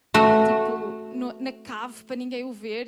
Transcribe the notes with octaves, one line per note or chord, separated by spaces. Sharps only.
A3 F#4